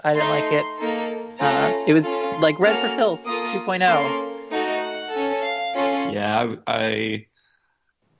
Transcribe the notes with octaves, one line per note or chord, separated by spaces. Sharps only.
A3 D#4 A4 C6
A#3 D#4 A4
A3 C#4 F4 A4 A#5
C#4 F4 A4
C6
A#3 C#4 F#4 A4 F6
A#3 F4 A4 D#6
A#3 C#4 A4 C6
A3 D#4 F#4 A4
F#5
C#4 A4
F5
C#4 F4 A4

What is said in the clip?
I didn't like it. Uh, it was like Red for Filth oh. 2.0. Yeah, I, I